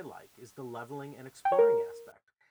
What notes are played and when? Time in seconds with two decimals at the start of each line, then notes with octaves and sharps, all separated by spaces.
1.45 G5
1.52 C#5
1.59 A#4